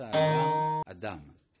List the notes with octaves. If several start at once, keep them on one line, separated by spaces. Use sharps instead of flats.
D#3 D#4